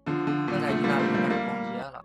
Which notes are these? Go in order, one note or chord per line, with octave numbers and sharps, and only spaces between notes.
D3 F3
D3 F3
A#2 D3
F3 A3
G3 A#3
A3 C4
G3 A#3
G3 A#3